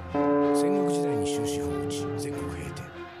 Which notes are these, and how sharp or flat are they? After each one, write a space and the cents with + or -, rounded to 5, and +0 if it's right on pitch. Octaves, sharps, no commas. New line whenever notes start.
D3 -30